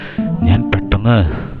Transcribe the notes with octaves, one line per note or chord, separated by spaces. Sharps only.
A3
E3
F#3
A#3
D4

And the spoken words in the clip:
ഞാൻ പെട്ടെന്ന്